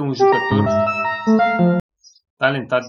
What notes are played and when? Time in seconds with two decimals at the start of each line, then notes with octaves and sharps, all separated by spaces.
0.19 G4
0.32 A#5
0.51 G#2
0.66 E5
0.87 E6
1.05 A#5
1.27 A3
1.39 F5
1.59 F3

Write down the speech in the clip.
un jucător talentat